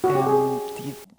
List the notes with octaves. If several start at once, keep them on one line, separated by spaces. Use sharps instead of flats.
F#4
G4
G#4